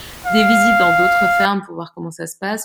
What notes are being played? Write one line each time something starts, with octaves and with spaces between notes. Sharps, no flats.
F5